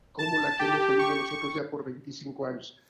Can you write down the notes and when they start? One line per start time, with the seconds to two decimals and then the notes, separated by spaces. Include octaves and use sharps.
0.19 A5
0.59 G4
0.99 C#6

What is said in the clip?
como la que hemos tenido nosotros ya por 25 años.